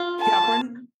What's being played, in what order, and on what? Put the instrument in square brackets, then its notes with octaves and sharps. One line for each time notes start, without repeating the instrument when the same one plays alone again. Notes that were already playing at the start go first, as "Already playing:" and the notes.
Already playing: [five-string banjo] F4
[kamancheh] A5